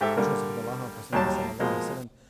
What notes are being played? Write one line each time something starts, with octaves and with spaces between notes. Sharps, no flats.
G#2 G4 A4 E5
D3 G3 A#3 A#4
D#2 F#3 G3 A5
B2 F3 G#3 A#3